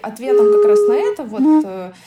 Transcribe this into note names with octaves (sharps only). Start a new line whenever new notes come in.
G#4
C4
D#4